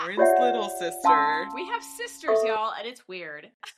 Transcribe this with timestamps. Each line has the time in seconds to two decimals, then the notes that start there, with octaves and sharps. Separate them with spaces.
0.17 F4 G4 C#5 D5 E5 F#5
1.04 C#4 F5 A5 C6 E6
2.28 A4 E5 C#6 D#6